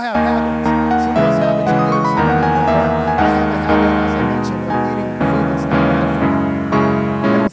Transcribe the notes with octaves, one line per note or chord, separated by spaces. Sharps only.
D#2 D#3 A#3 D#4 G#5
D#2 D#3 A#3 D#4 A#5
F#5
C#3 E3 G#3 E5
D#5
C#3 E3 G#3 F#5
D#6
C#6
B5
E2 D#3 A#3 A#5
F#5
G#5
G#5
E2 D#3 A#3 E5
G#5
D#2 D#3 G#3 D#4 F#5
D#2 D#3 G#3 D#4
B2 G#3 D#4
B2 G#3 D#4 G#5
D#2 C#3 E3 G#3 C#4
D#2 C#3 E3 G#3 C#4
F#2 C#3 G#3 C#4 E4
F#2 C#3 G#3 C#4 E4 C#6
A#2 G#3 C#4 E4